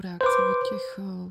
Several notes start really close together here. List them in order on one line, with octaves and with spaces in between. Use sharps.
C5 B4 D6